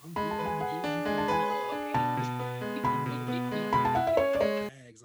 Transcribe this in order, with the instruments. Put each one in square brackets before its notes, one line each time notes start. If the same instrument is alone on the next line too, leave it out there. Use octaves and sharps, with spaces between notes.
[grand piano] G#3 [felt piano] B5
[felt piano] A5
[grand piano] B4
[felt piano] G#5
[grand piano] G#4 [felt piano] F#5
[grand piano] D4
[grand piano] G#3 [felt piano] G#5
[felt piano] A5
[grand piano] B4 [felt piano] G#5
[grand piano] G#4
D4
[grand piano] B2 [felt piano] A5
[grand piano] B2
B3
G#3
[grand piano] B2 [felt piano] B5
[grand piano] B2
B3
G#3
[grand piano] B2 [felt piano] B5
[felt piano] A5
[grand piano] E4 [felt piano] F#5
[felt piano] E5
[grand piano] C#4 [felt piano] C#5
[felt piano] D5
[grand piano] G#3 [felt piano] C#5